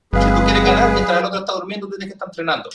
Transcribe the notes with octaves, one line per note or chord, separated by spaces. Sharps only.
G1 F#3 G#3 C4 G#4 B4 F5